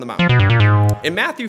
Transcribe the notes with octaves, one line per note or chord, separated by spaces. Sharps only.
F3
B2
G2
A#2
G#2